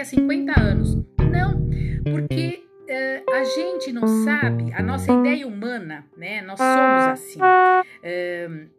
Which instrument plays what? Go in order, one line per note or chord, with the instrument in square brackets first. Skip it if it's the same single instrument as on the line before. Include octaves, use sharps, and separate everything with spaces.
[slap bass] C#4
F1 D2 G#2 D3
D1 B2 D#3
D3
C3
[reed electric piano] C5
A3
A#2
F#2
B3
[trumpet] C4
F#4